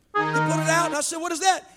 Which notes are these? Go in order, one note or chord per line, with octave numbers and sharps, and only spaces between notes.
D#3 D#4 G#4
A#4